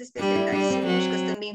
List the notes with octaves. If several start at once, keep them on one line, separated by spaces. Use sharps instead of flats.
G3 D4
E4
G3 D4
C4
F#3